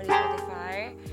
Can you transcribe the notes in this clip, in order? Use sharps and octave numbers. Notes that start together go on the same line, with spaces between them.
G4 G#4 G5 A5 A#5 C6